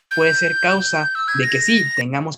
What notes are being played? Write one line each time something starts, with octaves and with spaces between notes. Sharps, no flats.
G6
E6
G#6
A#6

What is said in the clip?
puede ser causa de que sí tengamos